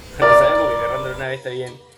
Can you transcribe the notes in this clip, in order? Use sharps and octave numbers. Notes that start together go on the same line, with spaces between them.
A#4 D5